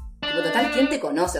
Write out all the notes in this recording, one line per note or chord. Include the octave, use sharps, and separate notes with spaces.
D4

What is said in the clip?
Tipo, total, ¿quién te conoce?